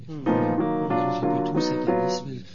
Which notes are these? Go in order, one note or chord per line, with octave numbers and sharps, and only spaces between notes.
A#2 F3 B3 D#4
D#3 F#3 A#3
F#3 D4 F4
D3 F#3 A#3 F4
F#3 B3 D#4
F#3 B3 F4